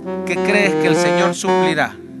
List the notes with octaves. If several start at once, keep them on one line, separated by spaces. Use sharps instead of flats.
F#3
F#3
D#3
F3
F#3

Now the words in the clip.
¿qué crees que el Señor suplirá?